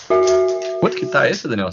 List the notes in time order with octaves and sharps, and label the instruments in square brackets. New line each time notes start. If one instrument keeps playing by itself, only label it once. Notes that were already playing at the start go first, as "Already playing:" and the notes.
[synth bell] F#4 E5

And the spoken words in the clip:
Quanto que tá esse, Daniel?